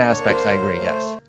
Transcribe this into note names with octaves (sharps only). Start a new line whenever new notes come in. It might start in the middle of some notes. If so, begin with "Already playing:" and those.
Already playing: D3
C#5
A#3
C5
F#3
A3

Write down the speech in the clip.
aspects, I agree. Yes.